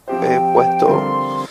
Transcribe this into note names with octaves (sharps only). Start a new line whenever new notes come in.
F3 C4 G4 C5 G5
D3 G3 C4 F4 A#4 C6